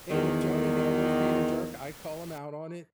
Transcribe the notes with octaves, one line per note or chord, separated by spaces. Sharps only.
E2 D#3